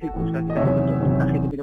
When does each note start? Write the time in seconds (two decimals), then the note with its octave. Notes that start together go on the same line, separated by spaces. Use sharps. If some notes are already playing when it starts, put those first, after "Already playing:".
Already playing: F#4 A4
0.14 A2 E3
0.50 D#5
0.56 E2 C3 D#3 F#3 C#5 E5
0.99 E2 C3 D#3 F#3